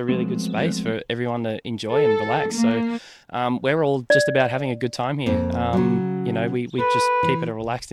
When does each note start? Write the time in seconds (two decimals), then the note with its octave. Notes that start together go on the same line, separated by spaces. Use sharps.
0.09 F3 F#3 G#3 A3 B3 C4
1.92 A4
2.53 A#3
4.10 D5
5.26 F2 A#3 C4
5.73 C#3 F#3
6.79 A4 B4
7.23 E3